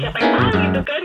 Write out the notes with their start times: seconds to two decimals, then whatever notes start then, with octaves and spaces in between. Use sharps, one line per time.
0.21 A#3 B3 C#4 D#4 E4 G#4
0.38 G2 B2
0.53 F#2 G#3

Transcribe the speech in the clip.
siapa yang tahu gitu kan?